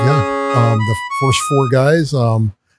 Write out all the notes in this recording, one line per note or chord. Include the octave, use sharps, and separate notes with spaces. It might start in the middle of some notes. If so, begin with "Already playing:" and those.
Already playing: C#4 G#4
D#6
D#6
B5
C#6
D#6